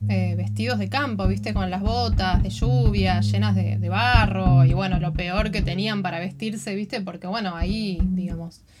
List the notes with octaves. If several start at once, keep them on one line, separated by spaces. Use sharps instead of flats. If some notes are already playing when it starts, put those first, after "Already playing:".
Already playing: G#2
G#2
E2
F#2
A2
G#2
G#2
A2
C3
A2
F#2
G#2
G#2
A2
C3
C#3
D#3
E3
E3
C3
C#3
D#3
E3
F#3
E3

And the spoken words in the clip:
eh, vestidos de campo, viste, con las botas de lluvia llenas de, barro y bueno, lo peor que tenían para vestirse, viste, porque bueno, ahí, digamos,